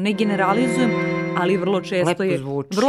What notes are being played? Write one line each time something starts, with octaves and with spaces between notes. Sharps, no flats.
E3 F#3 C5